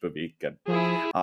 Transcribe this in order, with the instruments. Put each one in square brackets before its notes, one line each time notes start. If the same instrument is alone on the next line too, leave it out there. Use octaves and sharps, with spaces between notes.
[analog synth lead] F3 [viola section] E4 G#4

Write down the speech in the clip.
bewegen. Ein